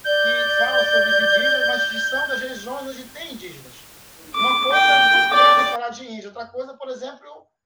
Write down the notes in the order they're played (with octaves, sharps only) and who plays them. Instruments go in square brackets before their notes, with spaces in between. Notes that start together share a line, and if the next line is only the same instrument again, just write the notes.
[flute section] D5 [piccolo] G6
[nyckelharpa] D6
G5
D5 D6